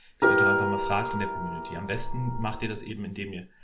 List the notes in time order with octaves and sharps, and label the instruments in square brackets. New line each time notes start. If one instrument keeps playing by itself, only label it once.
[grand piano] E4 G4 B4 [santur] A#4